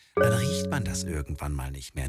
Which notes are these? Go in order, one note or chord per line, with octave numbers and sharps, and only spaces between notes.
F#2 G#4 C#5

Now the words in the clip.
dann riecht man das irgendwann mal nicht mehr.